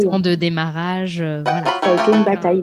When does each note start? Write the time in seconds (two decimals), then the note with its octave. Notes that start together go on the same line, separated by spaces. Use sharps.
1.46 B4 D#5 F#5 G5
1.65 F#3 F4 F#4 A#4 B5
1.82 G3 A3 D#4 E4 C#5
1.97 A3 F4 G4 A4 A#4
2.12 A3 E4 A4 B4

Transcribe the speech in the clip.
Petit temps de démarrage. Euh, voilà. Ça a été une bataille.